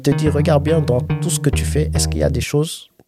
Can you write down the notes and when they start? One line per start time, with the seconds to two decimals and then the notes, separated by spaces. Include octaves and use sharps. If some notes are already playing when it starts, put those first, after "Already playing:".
Already playing: C3
0.12 D#3
0.26 F2
0.39 D3
0.67 D3 D#3
1.10 D3 D#3
1.52 D#2
1.95 D#2